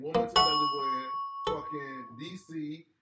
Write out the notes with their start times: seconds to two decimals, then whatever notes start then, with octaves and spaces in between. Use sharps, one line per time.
0.15 A#3
0.36 A4 E5 F#5 C#6
1.47 A4